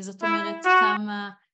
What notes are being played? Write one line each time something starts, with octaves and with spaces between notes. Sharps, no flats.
E4
F#4